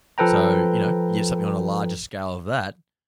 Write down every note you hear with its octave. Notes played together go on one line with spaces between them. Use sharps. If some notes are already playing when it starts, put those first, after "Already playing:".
F3 A4 B4 G5 A#5